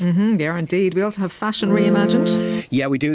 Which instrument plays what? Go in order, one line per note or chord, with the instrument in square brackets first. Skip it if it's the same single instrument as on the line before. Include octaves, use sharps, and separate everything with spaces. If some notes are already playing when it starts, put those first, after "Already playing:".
[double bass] F3 A3